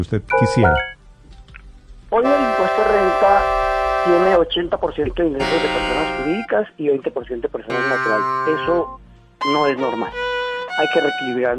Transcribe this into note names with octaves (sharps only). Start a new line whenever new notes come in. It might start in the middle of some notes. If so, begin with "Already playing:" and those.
A#4 C5 G#5 B5 F#6 D7
C5 E5 F#5 A#5 F6 F#6
G#6 C#7 F#7
G4 C5 D5 E5
C3 F#3 D#4 F5 G5
C3
C6
A#4
B4
F#5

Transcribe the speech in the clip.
usted quisiera? Hoy el impuesto de renta tiene 80% de ingresos de personas jurídicas y 20% de personas naturales. Eso no es normal. Hay que reequilibrar